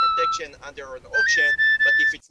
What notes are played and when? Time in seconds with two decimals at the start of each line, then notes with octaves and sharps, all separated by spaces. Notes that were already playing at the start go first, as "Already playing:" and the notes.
Already playing: E6
1.14 G6
1.26 A#6
1.36 A6
1.58 A6
1.79 A6